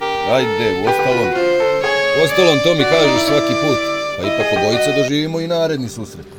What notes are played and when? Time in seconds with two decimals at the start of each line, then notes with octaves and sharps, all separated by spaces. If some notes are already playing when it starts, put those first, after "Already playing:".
Already playing: G4 A#4
0.39 A4
0.87 G4 B4
0.99 G4
1.11 F4
1.23 F#4
1.35 F4 C5
1.60 A4
1.83 G#4 C#5
2.32 D5
2.80 F#4 D5
2.92 E4
3.04 D#4
3.16 E4
3.27 E4 D5
4.24 E4 D#5
4.40 G#4
4.56 G4
4.72 F#4 D#5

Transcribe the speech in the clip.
ajde, u ostalom. U ostalom, to mi kažeš svaki put. Pa ipak obojica doživimo i naredni susret.